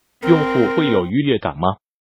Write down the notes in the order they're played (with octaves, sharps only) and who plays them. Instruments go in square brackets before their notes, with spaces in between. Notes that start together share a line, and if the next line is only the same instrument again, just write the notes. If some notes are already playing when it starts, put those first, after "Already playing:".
[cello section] C4 [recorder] A#4